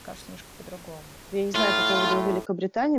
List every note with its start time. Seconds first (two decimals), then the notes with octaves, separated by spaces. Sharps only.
1.55 A2 F4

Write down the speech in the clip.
кажется, немножко по-другому. Я не знаю по поводу Великобритании.